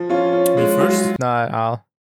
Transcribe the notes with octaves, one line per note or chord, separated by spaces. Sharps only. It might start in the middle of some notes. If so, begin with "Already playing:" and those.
Already playing: F3
C#4 F4
C#4
G#3
F#3 F4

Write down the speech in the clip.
Me first. if not, I'll.